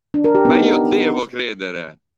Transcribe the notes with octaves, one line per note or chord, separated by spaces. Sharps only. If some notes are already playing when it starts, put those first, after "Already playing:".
D4
A#4
G4
B3
D#4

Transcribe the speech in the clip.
in Ma io devo credere.